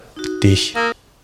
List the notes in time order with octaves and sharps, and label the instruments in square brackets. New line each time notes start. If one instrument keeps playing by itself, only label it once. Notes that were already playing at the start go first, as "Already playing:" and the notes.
[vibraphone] D#4 F#4
[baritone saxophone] A#3 [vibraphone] A#4 D#6 E6